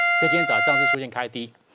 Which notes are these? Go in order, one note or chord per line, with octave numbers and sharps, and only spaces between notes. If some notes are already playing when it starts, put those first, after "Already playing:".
Already playing: F5
F5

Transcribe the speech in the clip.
所以今天早上是出现开低。